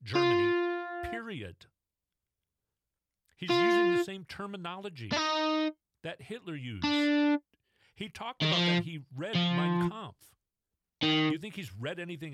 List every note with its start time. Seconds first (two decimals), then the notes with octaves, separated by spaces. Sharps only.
0.15 F4
3.49 F4
5.13 D4
5.17 D#4
6.84 D4
8.42 D#3
8.52 F3
9.35 F3
11.03 D#3